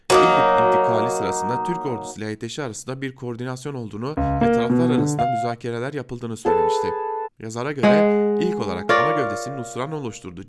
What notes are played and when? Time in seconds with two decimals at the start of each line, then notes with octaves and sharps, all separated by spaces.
0.10 F#3 A#3 D#4
4.17 C#2
4.41 A#3
4.70 B2
4.98 D3
5.19 F5
6.45 G#4 A4 B4 A5
7.83 G#3 G#4 F#5
8.89 F4 A#4 C#5 D5